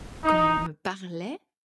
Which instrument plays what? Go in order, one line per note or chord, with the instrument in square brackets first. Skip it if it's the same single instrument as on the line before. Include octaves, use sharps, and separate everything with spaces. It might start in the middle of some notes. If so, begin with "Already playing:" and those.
[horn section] D#4